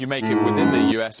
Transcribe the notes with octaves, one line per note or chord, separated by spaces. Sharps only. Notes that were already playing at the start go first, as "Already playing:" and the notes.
A2
G#2
F#2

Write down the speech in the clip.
you make it within the US